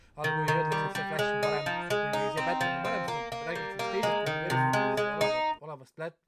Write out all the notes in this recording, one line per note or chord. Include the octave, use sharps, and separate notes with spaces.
D#3
D#3
G3
G3
G#3
D#4
F3
G#3
D#4
C4
F3
C4
A#3
A#3
G3
A#3
G#3
D#3
C3
G#3
G#3
D#4